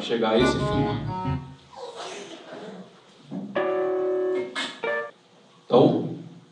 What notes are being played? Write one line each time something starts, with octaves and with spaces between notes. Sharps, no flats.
C#2 G#3 D4 D6
C#2 C3 G#3
A#1 A2 D3
F#3
E2 C#3 C4
E4 F#4 C#5 D5
A#4 D5